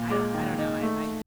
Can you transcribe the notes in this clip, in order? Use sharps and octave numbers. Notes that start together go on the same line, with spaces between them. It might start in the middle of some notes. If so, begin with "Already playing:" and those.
Already playing: A#2
G#3 D6
D#3
D#4
A3